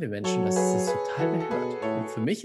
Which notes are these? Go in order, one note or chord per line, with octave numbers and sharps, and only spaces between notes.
F#3 A4 C#5
G#4 B4
G#4 B4
E3 F#4 A4
A4
B2 G#4 B4
A2 A4 C#5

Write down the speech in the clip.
wir Menschen das? Das ist total behämmert. Für mich